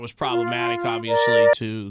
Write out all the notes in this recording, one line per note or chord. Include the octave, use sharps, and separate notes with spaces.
G4
F4
A#4 D5